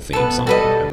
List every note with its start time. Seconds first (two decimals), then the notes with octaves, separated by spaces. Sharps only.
0.13 B2 B3 A4 B4
0.47 G3 F#4 A4 B4 D#5